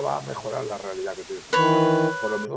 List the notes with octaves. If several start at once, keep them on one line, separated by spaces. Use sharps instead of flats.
D#3 E3 B4 C#5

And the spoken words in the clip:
va a mejorar la realidad que tienes a tus manos. Por lo mismo